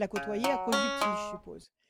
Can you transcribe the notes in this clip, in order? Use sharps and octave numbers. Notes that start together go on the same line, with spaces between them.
C#3
F#3
C#4
G#3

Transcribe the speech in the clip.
la côtoyer à cause du petit, je suppose.